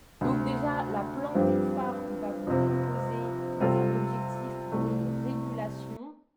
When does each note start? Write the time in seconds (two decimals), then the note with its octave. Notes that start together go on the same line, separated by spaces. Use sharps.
0.21 D2 C3 A3
1.35 G2 F3 C4 G4
2.47 F2 C3 F3
3.60 C3 G3 F4 A4
4.72 C2 C3 A3